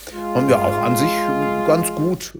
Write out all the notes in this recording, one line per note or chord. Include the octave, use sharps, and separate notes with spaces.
G#3 F4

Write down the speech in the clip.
Haben ja auch an sich ganz gut.